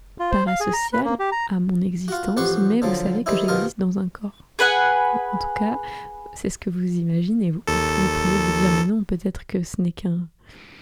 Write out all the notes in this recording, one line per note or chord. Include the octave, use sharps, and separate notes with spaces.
F4
C5
F5
G#4
A#5
B4
A#3
G4
A#5
F4 F#4
A1 F2 G4 C5 F#5 C#6
D3 F3 F#3
D#3 G3 C4 D#4 E4
C2 B2 D#3 F4 A#4 D#5
G#4 B4 F#5 G#5
D#2 A4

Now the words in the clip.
parasocial à mon existence, mais vous savez que j'existe dans un corps. En tout cas, c'est ce que vous imaginez. Vous, vous, pourriez vous dire, mais non, peut-être que ce n'est qu'un